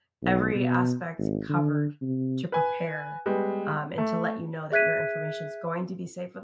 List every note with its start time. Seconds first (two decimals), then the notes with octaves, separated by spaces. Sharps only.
0.23 B1
0.55 B2
1.18 G#1
1.49 D3
2.01 C3
2.52 B4 G#5
3.26 G3 G#3 B3
3.98 A3
4.72 G#4 E5 F#6 G#6 B6 D#7